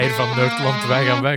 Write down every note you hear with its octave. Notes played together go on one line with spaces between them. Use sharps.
A3
A#3
G#3
C#4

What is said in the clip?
hier van Nerdland, wij gaan, wij